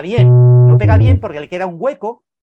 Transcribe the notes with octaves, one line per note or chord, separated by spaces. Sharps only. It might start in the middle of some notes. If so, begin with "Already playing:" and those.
B2
G#2
F#2
A2
F#2